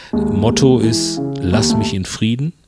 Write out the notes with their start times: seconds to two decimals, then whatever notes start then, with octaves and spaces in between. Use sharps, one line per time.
0.13 D#2 G#3
0.48 D#2
0.83 E3
1.17 C#3
1.52 D#2
1.70 A3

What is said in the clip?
Motto ist Lass mich in Frieden.